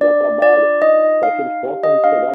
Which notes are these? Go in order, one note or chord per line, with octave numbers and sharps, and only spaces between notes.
D4 D5
F4 D5
D#4 D#5
D#4 F5
G4
D#5
D4 F5